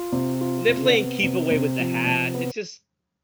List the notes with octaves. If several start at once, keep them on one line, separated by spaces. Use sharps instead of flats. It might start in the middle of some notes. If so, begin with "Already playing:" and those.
Already playing: F4
C3
F4
C3
B3
C3
C3
F3
C3
B3